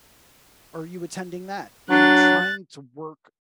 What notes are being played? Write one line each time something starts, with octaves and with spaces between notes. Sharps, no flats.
F#3 D4 F#6 A6